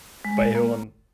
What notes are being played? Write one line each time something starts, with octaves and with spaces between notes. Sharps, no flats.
G#3
A#3